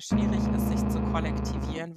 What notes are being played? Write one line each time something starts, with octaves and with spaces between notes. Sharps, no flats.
C#2 B2 G#3 A#3